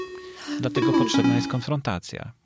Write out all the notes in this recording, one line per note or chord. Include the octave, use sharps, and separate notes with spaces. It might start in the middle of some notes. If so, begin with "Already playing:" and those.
Already playing: F#4
F#4
E4
E4
C#4
C#4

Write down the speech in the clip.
Dlatego można. potrzebna jest konfrontacja.